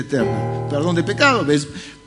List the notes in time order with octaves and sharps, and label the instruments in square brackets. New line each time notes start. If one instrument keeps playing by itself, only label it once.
[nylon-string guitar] D#2 A#2 G4